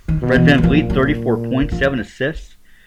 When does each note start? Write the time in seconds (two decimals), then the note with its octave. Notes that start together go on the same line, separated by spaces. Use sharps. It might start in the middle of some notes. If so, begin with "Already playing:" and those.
0.08 D#3
0.22 B2
0.36 E3
0.58 F#3
0.63 A#2 F3
0.90 F#3
1.72 F3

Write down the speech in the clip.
Fred VanVleet, 34 points, 7 assists.